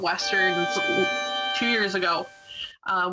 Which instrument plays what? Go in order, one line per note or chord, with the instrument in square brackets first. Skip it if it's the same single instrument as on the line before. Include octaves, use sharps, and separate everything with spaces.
[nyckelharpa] D5 G5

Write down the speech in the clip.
westerns two years ago um,